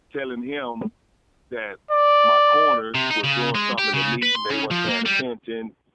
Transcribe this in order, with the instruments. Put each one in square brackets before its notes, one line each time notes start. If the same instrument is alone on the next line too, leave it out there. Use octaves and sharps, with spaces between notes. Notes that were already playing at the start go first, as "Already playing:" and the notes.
[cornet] D5
[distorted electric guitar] C3
D#4
C#3
G#3
G4
C#3
B4
C6
C#3
F3
A#3
G3